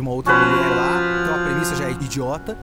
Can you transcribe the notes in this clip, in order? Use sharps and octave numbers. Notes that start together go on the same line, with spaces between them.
F3 C#4 F#4 B4